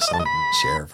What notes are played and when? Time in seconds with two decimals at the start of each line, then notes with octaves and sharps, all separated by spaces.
0.02 E5
0.08 D#5
0.14 A5
0.20 D#5
0.26 B5